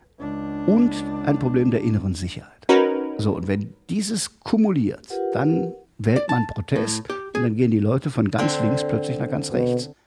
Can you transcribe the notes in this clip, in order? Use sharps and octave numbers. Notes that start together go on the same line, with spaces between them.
C#2 D4
C#4 D#4 F#4 A#4 B4
F4 G4 A#4 B4 F#5
D5
A5
A2
G4
G#4
D3 C4
B2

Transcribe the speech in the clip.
und ein Problem der inneren Sicherheit. So, und wenn dieses kumuliert, dann wählt man Protest und dann gehen die Leute von ganz links plötzlich nach ganz rechts,